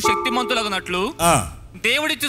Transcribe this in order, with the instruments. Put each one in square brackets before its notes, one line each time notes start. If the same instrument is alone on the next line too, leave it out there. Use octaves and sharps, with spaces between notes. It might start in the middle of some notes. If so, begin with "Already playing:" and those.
[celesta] F4 G#4 A5 D6 E6 C#7